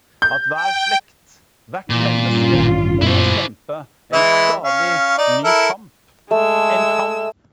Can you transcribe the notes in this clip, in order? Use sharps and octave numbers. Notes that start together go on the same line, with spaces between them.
G6
G5
A#2 E3
G2 C#4 F4
A1 D#3
F#2 A#2 B3 E4 C5
E3 G#3 E4
C#4 F5
D#4 D5
E4 A4 A#4
G#3 A3 E6